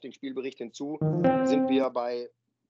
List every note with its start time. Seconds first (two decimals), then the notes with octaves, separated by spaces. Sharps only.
1.01 D#3
1.13 F3
1.24 C4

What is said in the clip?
den Spielbericht hinzu. Sind wir bei